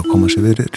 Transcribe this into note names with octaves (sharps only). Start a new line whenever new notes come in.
E4